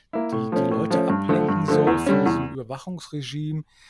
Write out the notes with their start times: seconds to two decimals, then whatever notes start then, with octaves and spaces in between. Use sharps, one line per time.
0.13 A#3 E4
0.32 A2
0.52 F3 A3 C#4
0.71 A2
0.91 F3 A3 C#4
1.10 G2
1.29 D3 F3 A3
1.49 G2
1.68 D3 F3 A3
1.87 E2
2.06 D3 G3 C#4
2.26 E2